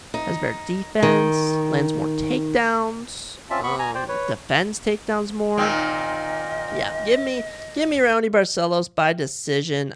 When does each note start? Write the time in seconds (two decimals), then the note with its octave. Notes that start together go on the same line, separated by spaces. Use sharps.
0.14 D#4
1.03 D#3
3.50 C4 C#4 F4 D5 E5 A5
3.63 B3 B5 C#6
3.79 G#5 A#5
3.95 C5 D5 G5
4.08 B4 C#5
5.58 A#2 D#3 C4 D#5